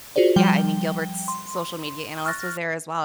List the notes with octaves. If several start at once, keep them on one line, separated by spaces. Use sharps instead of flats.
F4 F#4 G#4 C5 D5
F3 G3 G5 G7
C6
C#6 F6 F#6 A6 A#6